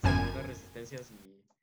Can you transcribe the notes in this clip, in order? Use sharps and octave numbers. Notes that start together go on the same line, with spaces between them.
G1 F#2 G#5 G#6